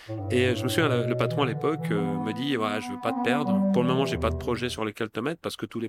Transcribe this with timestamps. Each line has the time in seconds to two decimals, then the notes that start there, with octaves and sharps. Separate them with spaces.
0.08 A2
0.19 G2
0.48 A2
0.78 B2
1.30 E3
1.37 D3
1.76 E3
1.97 B3
3.07 C4
3.16 B3
3.45 G3
3.75 E3
3.94 C3
4.14 E2